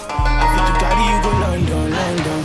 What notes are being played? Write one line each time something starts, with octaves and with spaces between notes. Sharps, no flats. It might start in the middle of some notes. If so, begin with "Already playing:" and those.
D3
D4
D#3
F#3
D#3
A#3
D#3
F#3